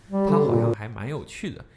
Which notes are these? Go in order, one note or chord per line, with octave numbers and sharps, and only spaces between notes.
G3
D3
A#2